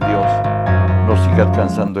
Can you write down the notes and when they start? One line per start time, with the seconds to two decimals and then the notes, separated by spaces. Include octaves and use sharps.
0.01 G#1 F5
0.23 G#1
0.44 G#1
0.66 F#2 G#5
0.88 F#2
1.11 F#2
1.32 F3
1.53 G#3